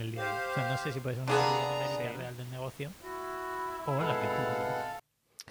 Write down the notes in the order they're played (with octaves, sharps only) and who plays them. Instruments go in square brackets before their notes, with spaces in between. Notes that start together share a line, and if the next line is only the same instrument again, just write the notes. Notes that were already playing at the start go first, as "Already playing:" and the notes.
[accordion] G4 C5 F5
[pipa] D3 A#3 B3 [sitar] D4 G#4 [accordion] A#5
[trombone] E4 [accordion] F#4
[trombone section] G#1 B2 B4 [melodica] G#3 F#5 [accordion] A4 F5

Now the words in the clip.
el día a día. O sea, no sé si puede ser una métrica numérica Sí. real del negocio o la que tú digas.